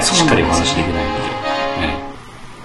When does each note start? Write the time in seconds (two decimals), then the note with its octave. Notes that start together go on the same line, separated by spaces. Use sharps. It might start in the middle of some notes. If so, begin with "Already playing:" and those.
Already playing: A#3 F4 G#4
0.36 C4 F4 G#4
0.89 C4 D#4 G#4
1.42 C#4 D#4 F4 G#4 D#5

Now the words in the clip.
しっかりお話しできないので。え